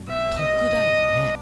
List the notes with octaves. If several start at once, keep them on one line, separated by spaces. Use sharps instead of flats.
E5
D#5